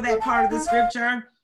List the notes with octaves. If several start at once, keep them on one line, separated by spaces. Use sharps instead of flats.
A4
A5
G5
D#4
F5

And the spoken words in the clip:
that part of the scripture,